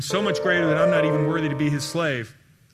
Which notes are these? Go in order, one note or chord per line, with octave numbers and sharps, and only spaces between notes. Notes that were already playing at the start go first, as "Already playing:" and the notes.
A4 C5
A#4 D5
D5 F5
C5 D#5
A#4 D5
A#4 D5
A4 C5
D#4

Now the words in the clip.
so much greater that I'm not even worthy to be his slave.